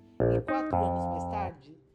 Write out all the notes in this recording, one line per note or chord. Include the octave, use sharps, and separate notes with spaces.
A#1
D#4
F2